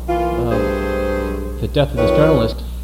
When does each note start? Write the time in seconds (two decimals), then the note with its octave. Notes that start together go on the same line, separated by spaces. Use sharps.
0.09 E3 A#3 F4
0.51 G2 A3 G#4 C5
1.97 F2 D#3 B4 C#5